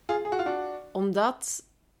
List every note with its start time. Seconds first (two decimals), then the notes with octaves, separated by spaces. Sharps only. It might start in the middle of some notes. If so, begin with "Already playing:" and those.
0.09 F4 G#4
0.25 G#4
0.32 F#4
0.39 F4
0.46 D4 F#4